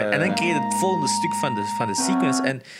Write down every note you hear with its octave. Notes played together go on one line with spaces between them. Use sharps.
G#2 A#3 F5 A#5
A3 C4 C#4 F#4 B4